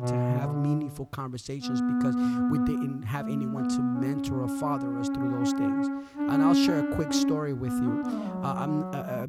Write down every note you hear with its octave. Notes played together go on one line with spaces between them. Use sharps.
B2
D3
B3
A3
B3
C#4
D4
C#4
D4
C#4
B3
D4
B3
A3
G#3
F#3
F#3
G#3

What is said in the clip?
to have meaningful conversations because we didn't have anyone to mentor or father us through those things. And I'll share a quick story with you. Uh, I'm, uh, uh